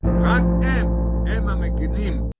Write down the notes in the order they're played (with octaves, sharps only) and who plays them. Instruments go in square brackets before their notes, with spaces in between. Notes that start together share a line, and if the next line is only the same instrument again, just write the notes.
[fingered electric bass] A#1 A2 C3 F3